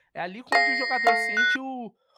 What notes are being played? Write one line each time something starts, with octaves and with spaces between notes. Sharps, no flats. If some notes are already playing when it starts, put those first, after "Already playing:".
G#4 F5 A#6 C7
A3 F5
F#6